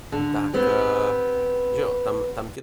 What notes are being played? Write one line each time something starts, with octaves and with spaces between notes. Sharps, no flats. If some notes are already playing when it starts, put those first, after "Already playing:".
D3
B3 C4 G4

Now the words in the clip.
tak eh, že jo, tam, tam ti